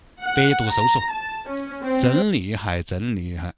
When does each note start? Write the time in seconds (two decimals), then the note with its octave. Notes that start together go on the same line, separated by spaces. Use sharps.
0.22 F#5
0.73 A#5
1.12 A5
1.49 C#4
1.83 C4